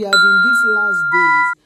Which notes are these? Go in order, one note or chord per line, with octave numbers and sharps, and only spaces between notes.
F6
B5